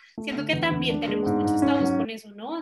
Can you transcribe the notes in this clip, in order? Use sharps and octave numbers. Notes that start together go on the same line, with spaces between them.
A3
D3
E2
E2
D4
G#3
G#2
G#2
C#4
F#3